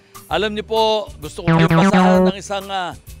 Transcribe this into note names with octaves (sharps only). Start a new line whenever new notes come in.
E3
E3
E3
G3
F#3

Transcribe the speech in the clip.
Alam niyo po, gusto ko kayong basahan ng isang ah,